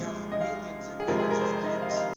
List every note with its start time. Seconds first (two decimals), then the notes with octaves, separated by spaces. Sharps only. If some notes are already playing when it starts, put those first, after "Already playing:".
Already playing: C2 A#2 F3 G#3
0.32 D#5
0.41 F5
1.00 G#4
1.08 F2 C3 F3 G#3 A#4
1.19 G#4
1.31 A#4
1.41 C5
1.53 C5
1.64 D#5
1.82 F5
1.90 D#5
1.97 F5